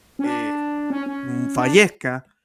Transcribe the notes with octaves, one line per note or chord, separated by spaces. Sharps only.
C#4
D4
C#4
C#4
D4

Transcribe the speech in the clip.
eh, mm, fallezca,